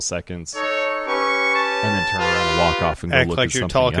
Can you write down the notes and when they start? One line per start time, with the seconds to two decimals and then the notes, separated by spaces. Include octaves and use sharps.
0.55 D#4 A4 C#5
1.07 C#4 G4 B4 C#6
1.55 A5
2.19 F4 G4 B4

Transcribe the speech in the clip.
seconds, and then turn around and walk off and go Act look like at you're talking